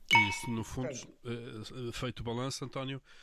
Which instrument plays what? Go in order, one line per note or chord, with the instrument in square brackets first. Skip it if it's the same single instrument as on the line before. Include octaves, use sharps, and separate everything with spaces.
[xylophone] A#5 C#7 F#7